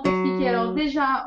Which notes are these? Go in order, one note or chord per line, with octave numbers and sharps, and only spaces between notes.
F#3